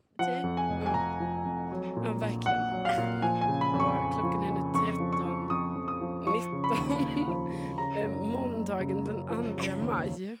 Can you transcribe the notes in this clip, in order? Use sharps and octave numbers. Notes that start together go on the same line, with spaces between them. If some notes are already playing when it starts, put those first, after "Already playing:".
F3 F#5
F2
G#5
F1
G#5
F1 A#5
F3
F2
F#3
A#2
A#1
A#1 F#5
F#3
F5
A#2
F3 G#5
G#5
C#3
B5
F2
C#6
F2
F3
C#3
F2 C#6
F3
C#6
F3
F2 D#6
F2
D#6
F3
F3 C#6
C#3
B5
D#2
D#2
F3
C#3
C#3 A#5
F#2
F#1
F#1
C#3
F#2
F3
C#3
D#2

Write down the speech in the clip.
Typ. ja. Ja, verkligen. Och klockan är nu 13. 19. Eh, Måndagen den 2 maj.